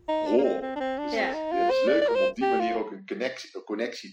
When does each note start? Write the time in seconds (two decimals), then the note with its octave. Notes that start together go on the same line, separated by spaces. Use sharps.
0.08 D#4
0.27 D4
0.38 A#3
0.44 C4
0.62 C4
0.76 D4
0.80 C4
0.98 D4
1.16 C4
1.34 D#4
1.52 F4
1.70 C5
1.88 D5
2.02 D5
2.08 A#4
2.15 C5
2.42 G4
2.60 F4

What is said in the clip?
horen. Dus Ja. dat, is, ja, dat is leuk om op die manier ook een connectie, een connectie